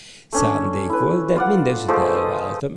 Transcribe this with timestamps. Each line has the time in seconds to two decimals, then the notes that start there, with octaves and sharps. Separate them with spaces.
0.33 A3 C#4 D4
0.89 E4 B4
1.36 F4 D5 F#5
1.88 F3 G#3 A3 D5
2.15 D#5